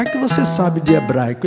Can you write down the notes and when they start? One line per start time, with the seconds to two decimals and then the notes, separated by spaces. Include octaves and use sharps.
0.06 D#5
0.30 E3
0.88 G#3